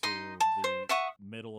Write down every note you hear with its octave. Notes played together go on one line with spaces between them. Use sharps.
D#4 D#5 C6
A5
C5
E5 F#5 C#6 D#6